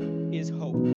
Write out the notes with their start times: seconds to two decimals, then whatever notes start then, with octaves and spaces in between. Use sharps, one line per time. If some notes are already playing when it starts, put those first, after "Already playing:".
Already playing: E3 G#3 C#4
0.73 B2 F#3 B3 D#4